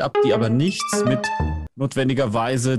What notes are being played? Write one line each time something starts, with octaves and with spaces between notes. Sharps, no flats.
G#4
A3
E7
D6
G#3
D#5
A5
D#2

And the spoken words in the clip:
ab, die aber nichts mit notwendigerweise